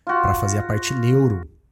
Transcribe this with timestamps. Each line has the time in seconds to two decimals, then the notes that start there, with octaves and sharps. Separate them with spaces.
0.07 F4 F#4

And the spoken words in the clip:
para fazer a parte neuro